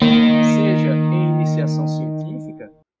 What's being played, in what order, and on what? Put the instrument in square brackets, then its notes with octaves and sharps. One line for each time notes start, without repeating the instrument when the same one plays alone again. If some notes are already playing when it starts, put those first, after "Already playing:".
[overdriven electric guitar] D#3 [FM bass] A#3